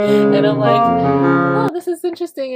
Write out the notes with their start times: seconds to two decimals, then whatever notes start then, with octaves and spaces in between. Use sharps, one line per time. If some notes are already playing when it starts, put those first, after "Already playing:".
Already playing: G#3
0.08 C#3
0.27 D#3
0.45 C3
0.65 A#3
0.84 F2
1.02 C#3
1.22 F3
1.40 C#3